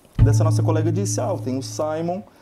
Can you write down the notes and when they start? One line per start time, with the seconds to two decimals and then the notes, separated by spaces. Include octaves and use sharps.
0.19 A2 D4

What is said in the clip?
Dessa nossa colega disse, ah, tem o Simon,